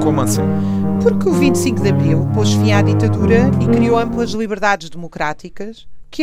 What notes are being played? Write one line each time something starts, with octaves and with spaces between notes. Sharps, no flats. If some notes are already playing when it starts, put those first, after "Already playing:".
Already playing: G#2
G2 D#3
D#3
G2 F3
C#3
G#2
D#3
F2 C3 G3
A#3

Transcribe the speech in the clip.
Como assim? Porque o 25 de Abril pôs fim à ditadura e criou amplas liberdades democráticas que